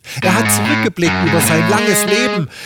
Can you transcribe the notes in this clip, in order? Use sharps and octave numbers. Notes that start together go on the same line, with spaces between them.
A2
G#2
A2
F#2
G#2
B2
A2
G#3
G#3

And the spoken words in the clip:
Er hat zurückgeblickt über sein langes Leben,